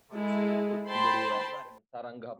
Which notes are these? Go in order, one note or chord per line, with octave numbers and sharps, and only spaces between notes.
G#3 E4 A4
C5 G5 A5 B5 C6